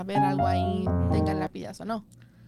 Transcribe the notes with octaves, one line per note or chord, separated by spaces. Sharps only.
C#3 G#5
F#2 F5
F#3
F2
D#3